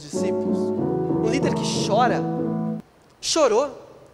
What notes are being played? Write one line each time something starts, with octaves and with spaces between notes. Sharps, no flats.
G#2 F#3 A3 C#4
G#2 F#3 A3 C#4
E2 C#3 F#3 B3
E2 C#3 F#3 B3
F#2 C#3 E3 A3
F#2 C#3 E3 A3
A2 E3 B3
A2 E3 B3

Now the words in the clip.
discípulos. Um líder que chora, chorou.